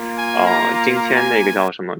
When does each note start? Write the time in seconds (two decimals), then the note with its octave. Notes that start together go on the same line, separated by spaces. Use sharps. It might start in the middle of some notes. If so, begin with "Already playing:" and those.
Already playing: A#3 F4
0.16 G#5
0.45 A#5
0.74 A#5
1.16 G#5